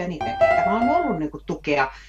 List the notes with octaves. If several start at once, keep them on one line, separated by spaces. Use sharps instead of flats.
G5
E5
F5
F5